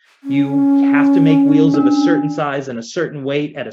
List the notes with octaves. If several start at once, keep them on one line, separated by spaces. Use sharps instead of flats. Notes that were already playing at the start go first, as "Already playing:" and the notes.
C#4
D4